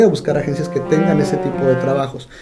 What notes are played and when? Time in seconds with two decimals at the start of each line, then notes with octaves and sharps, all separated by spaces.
0.20 F3
0.85 G3
1.17 F#3
1.50 F3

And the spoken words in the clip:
a buscar agencias que tengan ese tipo de trabajos.